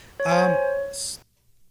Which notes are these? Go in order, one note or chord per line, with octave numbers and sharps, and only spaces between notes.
C#5
G#5
C5
C#5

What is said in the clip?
Um,